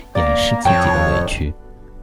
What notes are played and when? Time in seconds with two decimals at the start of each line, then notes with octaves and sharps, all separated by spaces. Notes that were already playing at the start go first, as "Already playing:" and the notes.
0.15 A#3 D5
0.65 F2 C#5 G5 A5